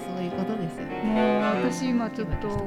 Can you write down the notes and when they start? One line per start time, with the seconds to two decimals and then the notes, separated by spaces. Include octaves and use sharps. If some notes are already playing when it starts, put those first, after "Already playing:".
Already playing: F3 G#3
0.88 D#3 F#3
1.14 B2
1.40 D3
1.52 B2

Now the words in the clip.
そういうことですよ。もう私今ちょっと